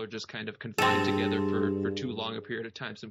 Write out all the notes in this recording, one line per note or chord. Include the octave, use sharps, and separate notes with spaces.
G2 C4 G#4 A4